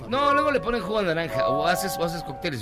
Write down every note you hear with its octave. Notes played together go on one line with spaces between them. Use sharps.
C#5
F#3 E5
G5